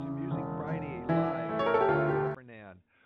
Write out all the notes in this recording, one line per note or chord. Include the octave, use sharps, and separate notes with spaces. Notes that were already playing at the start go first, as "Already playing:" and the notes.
Already playing: E2 C#3
E1
E1
E3 E4
A3
C#5
A#4
A4
G4
D2 F4
G4